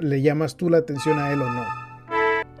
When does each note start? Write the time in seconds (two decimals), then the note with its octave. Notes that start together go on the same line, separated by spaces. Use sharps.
0.95 A5 D#6 E6
2.10 E4 A4